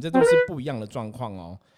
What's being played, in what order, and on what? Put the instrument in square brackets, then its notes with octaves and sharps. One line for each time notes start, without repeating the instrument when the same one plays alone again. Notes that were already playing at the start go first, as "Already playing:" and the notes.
[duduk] C4
A#4
B4